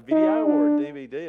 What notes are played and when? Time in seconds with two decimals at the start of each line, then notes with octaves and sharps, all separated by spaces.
0.12 D#4
0.46 D4